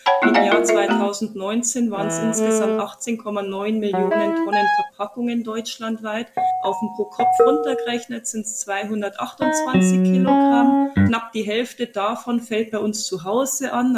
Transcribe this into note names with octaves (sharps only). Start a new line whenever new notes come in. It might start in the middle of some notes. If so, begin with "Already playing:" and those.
C#5 F#5 G5 A5 B5
G#3 A#3 B3 E4 F4
D5 D#5 F5 F#5 G#5 A#5
E4 F4 A#4 E5
F4 A4 E5
A3 B3 G4 A#5
E3
A3
F#3
E4
G#5
G#5
F#5
A#5
F#5
A#4
D#4
F#3
C#4
G2